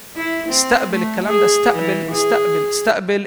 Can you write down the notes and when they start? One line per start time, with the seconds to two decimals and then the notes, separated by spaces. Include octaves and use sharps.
0.16 E4
0.49 C4
0.91 A3
1.26 G#4
1.74 E3
2.11 G#4